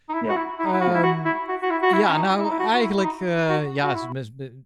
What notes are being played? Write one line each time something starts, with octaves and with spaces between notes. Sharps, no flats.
D#4
E4
F#4
E4
E4
D#4
E4
F#4
E4
F#4
E4
F#4
F#4
E4
F#4
E4
C#4
D#4
E4
D#4
E4
F#4
F#4
E4
E4
D#4
F#4
F#4
E4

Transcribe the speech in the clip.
Ja. Um, ja. ja. nou eigenlijk, uh, ja,